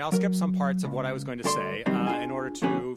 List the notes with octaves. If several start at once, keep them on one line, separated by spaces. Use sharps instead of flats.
F#3 A#4
C#2
D2 G2 A4 D5 C6
D#3 F#3 G3 C4 D#4
D4 F4 G#4 G#5
F2 A2 D3 B3 C#4 G#4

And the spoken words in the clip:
I'll skip some parts of what I was going to say uh, in order to